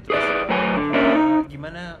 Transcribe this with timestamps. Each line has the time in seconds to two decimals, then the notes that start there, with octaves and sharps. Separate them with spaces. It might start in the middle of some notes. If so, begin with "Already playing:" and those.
0.10 G#4 B4 D5
0.49 A2 F#3 B4 G#5
0.77 D3
0.94 A#3 C#4 D4 A#4 D5 E5
1.15 D#4